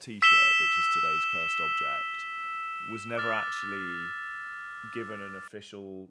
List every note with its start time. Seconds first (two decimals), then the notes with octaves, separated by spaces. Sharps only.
0.22 E6 B6 E7 G7
3.18 D6 F6 A6